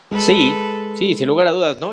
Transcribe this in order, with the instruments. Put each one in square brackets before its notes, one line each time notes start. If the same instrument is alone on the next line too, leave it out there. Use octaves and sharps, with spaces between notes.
[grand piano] G#3 [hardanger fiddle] A4 B4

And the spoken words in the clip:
Sí, sí, sin lugar a dudas, ¿no?